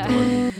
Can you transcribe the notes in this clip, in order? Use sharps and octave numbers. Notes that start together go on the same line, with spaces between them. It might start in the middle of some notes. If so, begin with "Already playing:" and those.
Already playing: A#1 A#2
B3
B3